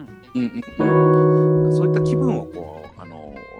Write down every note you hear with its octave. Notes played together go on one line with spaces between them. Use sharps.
D#3 D#4 E4 F#4 B4 C#5